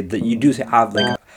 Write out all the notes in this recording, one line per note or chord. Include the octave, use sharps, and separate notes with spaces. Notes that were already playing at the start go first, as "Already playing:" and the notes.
A#2
G#2 B2 E4 G6